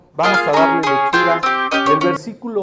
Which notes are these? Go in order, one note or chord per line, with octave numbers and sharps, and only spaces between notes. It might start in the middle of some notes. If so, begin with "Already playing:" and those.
A#3 F4 G#4 D#5
F5
C#4 G#4 A#5
C#4 G#4
C4 F4 G#4 G5
C4 G4
C#4 G4 D#5
C#5
C#4